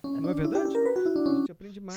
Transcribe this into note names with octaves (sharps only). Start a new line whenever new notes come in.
C#4
D4
E4
G4
G4
A#4
B4
F#4
E4
D4
C#4